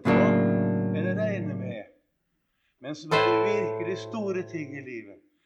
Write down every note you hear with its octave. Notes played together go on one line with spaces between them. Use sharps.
A2 C#3 F#3 A#3 D4
A2 A4 B4 C5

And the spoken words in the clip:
på eller regne med, men som er de virkelig store ting i livet.